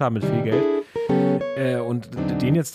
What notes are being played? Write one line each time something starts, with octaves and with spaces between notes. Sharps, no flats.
C3 D#3 E3 G3
D4 E4 G#4 A4
A#4
C#3 F#3 B3 C#4 G4 A4
C#5
E2 D3 F#3 C4 D4 D#4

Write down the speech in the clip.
haben mit viel Geld. Äh, und den jetzt